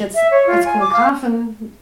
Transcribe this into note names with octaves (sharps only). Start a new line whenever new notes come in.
E5
C#5
F4
G#5
D6
F5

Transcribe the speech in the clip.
jetzt als Choreografin